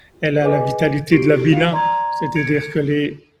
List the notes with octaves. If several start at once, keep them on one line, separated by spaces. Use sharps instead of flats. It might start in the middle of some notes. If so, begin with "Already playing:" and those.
G#4 B4 D#5 G#5 D6
E4 F#4 G4 C7 D7
F4 F5 F7
D5 A#5 C6 G#6
G#6 C#7 D7 F7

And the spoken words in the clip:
elle a la vitalité de la bina, c'est-à-dire qu'elle est